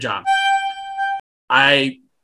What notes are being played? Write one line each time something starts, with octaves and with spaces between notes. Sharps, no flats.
G5
G5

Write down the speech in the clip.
job, I